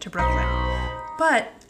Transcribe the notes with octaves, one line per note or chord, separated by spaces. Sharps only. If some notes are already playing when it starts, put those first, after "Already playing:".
B1 D#4 C5 B5